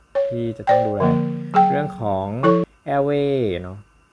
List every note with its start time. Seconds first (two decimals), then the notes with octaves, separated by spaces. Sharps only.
0.15 C#5
0.67 C5 D5 G5
1.00 D3 F3 A#3
1.54 F#3 G#4 G5
2.43 F3 E4 A4 C#5 C#6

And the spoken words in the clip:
ที่จะต้องดูแลเรื่องของแอร์เวย์เนาะ